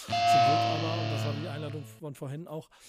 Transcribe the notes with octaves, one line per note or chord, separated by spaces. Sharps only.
A2 F5